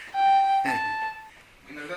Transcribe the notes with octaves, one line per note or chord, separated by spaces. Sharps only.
G5
A5